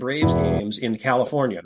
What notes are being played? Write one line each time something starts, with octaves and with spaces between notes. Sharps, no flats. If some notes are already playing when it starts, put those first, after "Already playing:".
E1 E2 E3 B3 E4